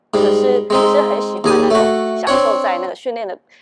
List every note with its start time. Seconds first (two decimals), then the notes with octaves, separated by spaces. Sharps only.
0.14 G#2 G3
0.70 G#3 C4 D#4
1.44 D#2 G#4 D#6
1.71 A3 F#4
2.27 C4 D4 C#5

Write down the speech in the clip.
可是，可是很喜欢那种享受在那个训练的